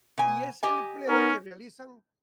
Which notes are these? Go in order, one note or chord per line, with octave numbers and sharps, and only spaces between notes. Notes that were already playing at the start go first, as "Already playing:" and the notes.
B2 G#5
G4 D#5 G#5
B3 C#4 D#4 A#4